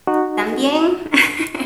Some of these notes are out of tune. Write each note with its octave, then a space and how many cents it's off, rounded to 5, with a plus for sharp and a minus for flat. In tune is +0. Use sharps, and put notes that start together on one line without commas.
D#4 -25 F#4 +0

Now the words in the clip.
también